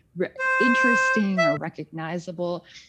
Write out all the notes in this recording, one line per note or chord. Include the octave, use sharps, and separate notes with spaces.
C5
E5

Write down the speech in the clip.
re- interesting or recognizable